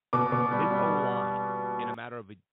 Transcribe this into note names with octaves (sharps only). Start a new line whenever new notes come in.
B2 D6
B2
G3
G3